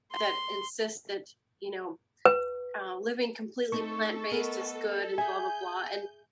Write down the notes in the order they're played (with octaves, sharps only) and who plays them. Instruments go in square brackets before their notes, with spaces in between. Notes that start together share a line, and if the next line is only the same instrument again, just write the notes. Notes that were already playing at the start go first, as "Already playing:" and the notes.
[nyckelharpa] C6
[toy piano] B4
[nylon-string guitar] A3 C4 D#4 [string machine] A4 [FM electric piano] C#6
[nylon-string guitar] B3 A#4 D#5
[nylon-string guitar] G#4 E5 [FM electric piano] G#5 [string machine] G6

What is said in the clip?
that insist that you know uh, living completely plant-based is good and blah blah blah and